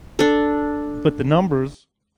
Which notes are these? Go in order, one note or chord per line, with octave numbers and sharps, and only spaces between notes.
D4 A4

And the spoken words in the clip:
but the numbers